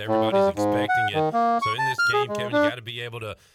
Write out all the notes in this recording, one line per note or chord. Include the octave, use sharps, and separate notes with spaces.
A2
G3
G#2
F#5
D#3
A#3
C#6
A5
F6
G#4
G#3
D4